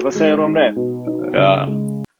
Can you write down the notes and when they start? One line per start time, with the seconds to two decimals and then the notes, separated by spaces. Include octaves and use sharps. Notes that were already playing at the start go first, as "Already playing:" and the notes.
Already playing: F#4
0.15 G#3
0.46 D#4
0.76 B2
1.07 D#4
1.37 C#3
1.67 G#3